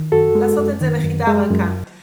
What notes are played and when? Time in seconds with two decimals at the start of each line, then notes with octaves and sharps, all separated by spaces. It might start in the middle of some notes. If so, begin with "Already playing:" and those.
Already playing: D#3
0.12 F#2 F#4 A4
0.35 G#3
0.58 F#2
0.81 D#3
1.04 F#2
1.27 G#3
1.50 F#2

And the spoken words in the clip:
לעשות את זה נחיתה רכה.